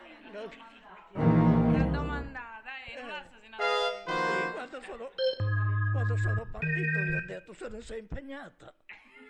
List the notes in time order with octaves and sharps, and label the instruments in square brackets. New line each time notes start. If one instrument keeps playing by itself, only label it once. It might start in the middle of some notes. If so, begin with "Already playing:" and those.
[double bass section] A#1 D#3 E3 A#3
C2
[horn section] G#4 B4 D#5 F5
D#3 F3 A#3 F#4 B4 C5
[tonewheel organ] C5
G#2
D#3